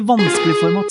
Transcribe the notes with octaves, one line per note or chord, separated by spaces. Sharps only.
G#4
F4
G#4